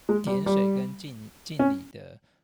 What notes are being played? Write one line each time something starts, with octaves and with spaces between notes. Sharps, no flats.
G#3
G3
G3
C#4